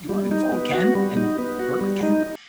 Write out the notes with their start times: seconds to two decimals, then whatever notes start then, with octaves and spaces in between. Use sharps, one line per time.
0.09 G3
0.31 D#4
0.52 B3
0.74 F#4
0.95 G3
1.17 D#4
1.38 B3
1.59 F#4
1.81 G3
2.03 D#4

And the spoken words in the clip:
you want me to follow Ken and work with Ken?